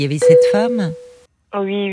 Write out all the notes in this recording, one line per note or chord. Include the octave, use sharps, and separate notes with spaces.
B4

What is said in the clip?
y avait cette femme? Oui,